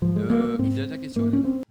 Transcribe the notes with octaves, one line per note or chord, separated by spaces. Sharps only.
G#2 F3
G#3
A#3
A#3
G#2 C4
G#2 A#3
C#4
C4